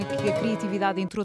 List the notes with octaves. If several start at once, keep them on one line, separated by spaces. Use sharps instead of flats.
C#3
C#4
C#3
D#4
E3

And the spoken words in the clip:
é que a criatividade entrou